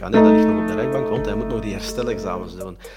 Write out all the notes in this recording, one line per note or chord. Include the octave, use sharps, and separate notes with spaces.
A3 D#4